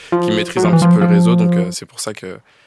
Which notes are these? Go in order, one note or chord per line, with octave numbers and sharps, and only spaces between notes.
F3
F#3
F3
E3
F3
F3